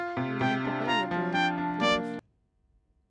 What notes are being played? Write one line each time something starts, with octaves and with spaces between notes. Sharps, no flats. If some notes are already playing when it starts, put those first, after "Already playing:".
Already playing: F4
C3
C3 G5
D4
F4 A#5
F3
D4 G5
D4
A#3 D5